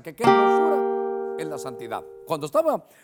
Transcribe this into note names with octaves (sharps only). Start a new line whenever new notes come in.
A#3 G4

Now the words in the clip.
que qué hermosura, es la santidad. Cuando estaba